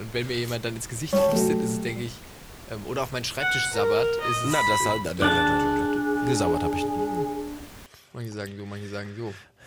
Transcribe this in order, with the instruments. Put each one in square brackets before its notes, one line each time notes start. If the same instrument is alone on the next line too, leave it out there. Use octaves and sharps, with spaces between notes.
[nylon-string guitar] G3 A5 [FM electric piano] C#5
[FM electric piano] F#3 A3
[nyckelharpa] F#5
A#4
D#5
B5
[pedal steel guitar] D4 F#5 A5 [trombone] G#4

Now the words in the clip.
Und wenn mir jemand dann ins Gesicht hustet, ist es, denke ich, ähm, oder auf meinen Schreibtisch sabbert, ist es. na, das äh, nein, nein, nein, nein, nein, nein. Gesabbert habe ich nicht. Manche sagen so, manche sagen so.